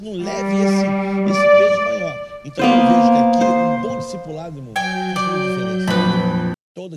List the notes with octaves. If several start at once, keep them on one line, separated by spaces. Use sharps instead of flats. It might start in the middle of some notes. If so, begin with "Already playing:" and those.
G3
D5
A#3 B3 C5
C5
F#3 G5 G#5 G6
D5
A#1 F2 B4 B5